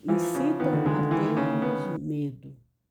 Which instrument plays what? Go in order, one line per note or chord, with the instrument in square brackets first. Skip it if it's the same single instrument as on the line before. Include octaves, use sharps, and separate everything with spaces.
[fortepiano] E3 [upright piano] F3
[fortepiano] C#3
[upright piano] D#3 [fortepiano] B3
[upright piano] D3
[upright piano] D3 [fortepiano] G#3
[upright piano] D3
[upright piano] D#3 [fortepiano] E3
[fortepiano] C#3
B3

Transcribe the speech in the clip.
incitam a termos medo.